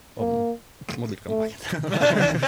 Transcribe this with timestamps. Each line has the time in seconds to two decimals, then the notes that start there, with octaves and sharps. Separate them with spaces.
0.19 A#3
1.29 A3